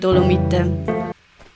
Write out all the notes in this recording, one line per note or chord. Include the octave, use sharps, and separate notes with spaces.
F2 C#3 E3 G3
F3 A3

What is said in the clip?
Dolomiten.